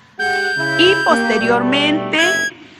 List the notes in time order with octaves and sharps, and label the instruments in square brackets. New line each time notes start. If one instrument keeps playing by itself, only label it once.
[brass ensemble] G#3 G4 F#5 [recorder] G6
[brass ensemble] C#3 E4
A#3 G4
B2 G3 A3
[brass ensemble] F#1 C2 E5 [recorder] G#6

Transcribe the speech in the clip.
y posteriormente